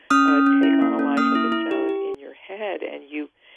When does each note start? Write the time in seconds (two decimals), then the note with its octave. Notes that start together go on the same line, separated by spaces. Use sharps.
0.10 C#4 D#6 F6
0.28 C#4
0.46 C#4
0.63 E4
0.82 A#3
0.99 C#4
1.17 A#3 D#6 F6
1.35 E4
1.52 E4
1.71 G4
1.89 G4